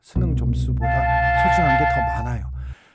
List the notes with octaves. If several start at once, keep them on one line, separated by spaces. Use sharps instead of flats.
C2 B2
F5 A5